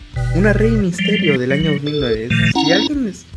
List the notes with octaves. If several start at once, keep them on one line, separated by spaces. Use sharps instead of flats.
G1 B2
F3 G3
F#3
A4
A#2 D#3 F3 A3
C#4 E4 F#5 A#5